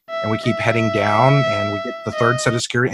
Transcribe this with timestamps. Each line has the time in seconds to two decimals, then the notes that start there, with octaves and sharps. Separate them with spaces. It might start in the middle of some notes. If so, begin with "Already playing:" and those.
0.10 E5
0.44 E5
2.14 D#5